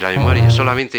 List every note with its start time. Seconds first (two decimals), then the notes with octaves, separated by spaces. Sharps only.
0.16 C#3
0.23 F#2
0.29 F2
0.36 A#2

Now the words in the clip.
la memoria, solamente